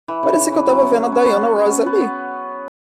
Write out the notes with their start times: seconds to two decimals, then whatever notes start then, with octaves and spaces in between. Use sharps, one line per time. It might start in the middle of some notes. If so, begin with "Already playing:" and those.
0.08 E3
0.23 C#3
0.37 E3
0.52 E3
0.68 F#3
0.82 C#4
0.97 B3
1.12 C#4
1.27 B3
1.41 C#4
1.56 B3
1.71 C#4
1.86 B3
2.01 B3